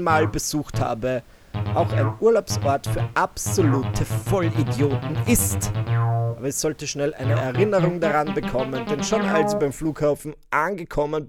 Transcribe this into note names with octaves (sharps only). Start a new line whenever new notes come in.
G#2
A2
G#2
G#2
G#2
A2
G#2
G#2
A2
A#2
G#2
A2
A#2
B2
G#2
G#2
A2
A#2
A2
A#2
B2
A#2
B2
C3
A#2
G#2
G2
G2
G#2
A2
A#2
A2
A#2
B2
E3
G#3
G3
G3
A3
A#3
G#3
G3
G#3
G3
G#3